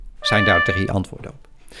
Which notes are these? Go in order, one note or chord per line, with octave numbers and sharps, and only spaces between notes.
D5